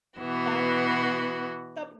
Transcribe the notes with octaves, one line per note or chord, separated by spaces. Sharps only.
B2 E3 B3 F#4